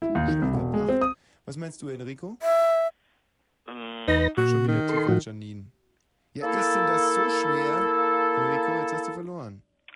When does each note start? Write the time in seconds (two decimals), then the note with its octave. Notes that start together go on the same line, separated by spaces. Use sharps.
0.02 E4
0.15 D#2
0.28 D#3
0.42 C2
0.54 E1
0.74 G#3
0.89 C4
1.01 D#6
2.42 E5
4.08 E2 D#4 B4 A#6
4.37 A#2 F#4
4.68 D#3
4.89 A4 C6
5.08 A2 F3 F#4
6.43 A#3 E4 A4